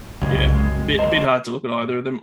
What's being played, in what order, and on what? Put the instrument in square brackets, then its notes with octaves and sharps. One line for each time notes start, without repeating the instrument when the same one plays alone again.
[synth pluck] C2 [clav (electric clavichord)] F#2 [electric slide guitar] C#3 G#3
[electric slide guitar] G#3
[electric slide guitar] F#2 A#4 C5 [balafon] D#5 [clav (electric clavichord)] A5